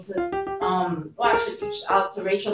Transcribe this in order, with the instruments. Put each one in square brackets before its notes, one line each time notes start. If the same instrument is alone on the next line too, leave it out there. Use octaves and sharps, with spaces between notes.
[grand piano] F4
G4
G4
G#4
G#4
A#4
G#4
A#4